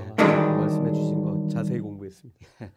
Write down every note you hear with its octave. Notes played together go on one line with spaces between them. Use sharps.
G2 D#3 E3 F#3 G#3 D4